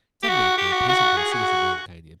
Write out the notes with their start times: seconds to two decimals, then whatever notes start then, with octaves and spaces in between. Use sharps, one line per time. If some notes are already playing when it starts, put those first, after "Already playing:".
0.23 G4
0.30 F#4
0.58 G4
0.73 F#4
0.88 F#4
1.17 G#4
1.33 F#4